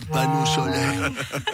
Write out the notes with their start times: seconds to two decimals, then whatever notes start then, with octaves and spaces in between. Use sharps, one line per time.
0.06 D#3
0.64 F#2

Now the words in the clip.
de panneaux solaires